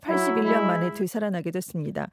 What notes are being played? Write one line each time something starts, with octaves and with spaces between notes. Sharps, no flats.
F#3 E4
G#3 E4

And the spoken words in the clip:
81년 만에 되살아나게 됐습니다.